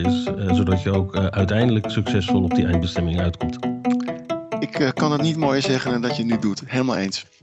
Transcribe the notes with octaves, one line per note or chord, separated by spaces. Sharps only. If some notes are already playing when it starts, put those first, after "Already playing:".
B3
G3
B3
D3
G3
D4
A2
A2
A2
B2
B3
B3
E3
E3
E3
B2
B2
B3
E3
E4
A3
E3
B1
A2
D2
G3
D2
D3
D2